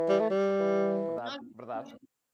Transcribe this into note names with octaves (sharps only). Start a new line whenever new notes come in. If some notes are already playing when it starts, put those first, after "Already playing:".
Already playing: E3
G3
A3
G3
E3